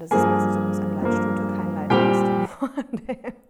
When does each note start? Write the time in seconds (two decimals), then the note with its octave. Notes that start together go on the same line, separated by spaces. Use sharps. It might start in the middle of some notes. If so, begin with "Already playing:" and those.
0.11 G2 F3 A#3 G#4 G#5
1.01 G2 F3 A#3
1.90 A#2 G3 C4 G4 G5